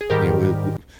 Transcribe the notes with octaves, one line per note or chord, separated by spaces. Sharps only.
G#4
G#2 D#3 G3 G4 A#4